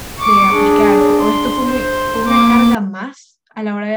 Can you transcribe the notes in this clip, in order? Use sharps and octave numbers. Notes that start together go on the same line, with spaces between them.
C#6 D6
D4 G#4
C6
C5
A#3 D6